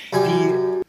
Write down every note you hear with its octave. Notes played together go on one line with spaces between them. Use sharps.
F#2 G3 G#5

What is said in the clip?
Die,